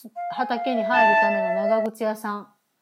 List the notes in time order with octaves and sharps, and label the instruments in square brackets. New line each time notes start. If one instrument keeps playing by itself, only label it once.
[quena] F5
G#5
F5
E5
[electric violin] A5